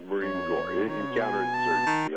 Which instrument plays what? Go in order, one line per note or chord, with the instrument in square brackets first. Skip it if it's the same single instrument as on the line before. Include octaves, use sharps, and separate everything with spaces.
[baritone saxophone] F#2 [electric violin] C#5
[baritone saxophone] F#2
E2
E2
F#2
A2
[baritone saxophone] D#3 [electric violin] C#5
[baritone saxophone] C#3
B2
[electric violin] G#5
A5
[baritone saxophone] D#3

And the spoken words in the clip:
Marine Corps in, in counterinsurgency.